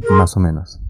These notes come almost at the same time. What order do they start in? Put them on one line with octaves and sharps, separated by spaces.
A#4 G#4 C6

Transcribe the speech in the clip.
Más o menos.